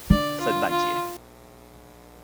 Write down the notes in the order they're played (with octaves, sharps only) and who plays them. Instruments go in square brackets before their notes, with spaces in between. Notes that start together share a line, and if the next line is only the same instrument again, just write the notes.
[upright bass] D3 [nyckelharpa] D5
[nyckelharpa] F4
F4